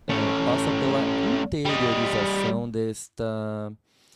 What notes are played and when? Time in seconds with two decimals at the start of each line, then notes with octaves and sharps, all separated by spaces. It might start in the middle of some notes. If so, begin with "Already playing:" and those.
0.09 A3 C#4
1.65 G3 D#5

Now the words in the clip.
eh, passa pela interiorização desta